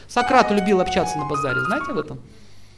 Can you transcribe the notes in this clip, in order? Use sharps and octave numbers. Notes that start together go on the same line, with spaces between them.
F#5
G#5
D#5
F#5
F#5
G#5
C6
D#6
F6
D#6
C#6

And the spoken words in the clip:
Сократ любил общаться на базаре, знаете об этом?